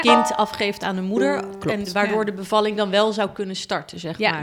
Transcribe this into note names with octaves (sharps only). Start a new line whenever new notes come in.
D#5 F#5 A5 A#5 D6 D#6
G3